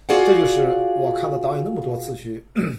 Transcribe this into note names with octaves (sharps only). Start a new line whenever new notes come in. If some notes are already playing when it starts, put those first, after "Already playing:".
F4 F#4 G#4 D5 F5 F#5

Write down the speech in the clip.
这就是我看到导演那么多次去